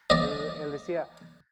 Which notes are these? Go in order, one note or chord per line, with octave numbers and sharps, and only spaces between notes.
D5 D#5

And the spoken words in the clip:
él, él, decía,